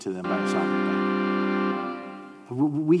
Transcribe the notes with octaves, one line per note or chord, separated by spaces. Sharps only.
G3 C4 D4 F4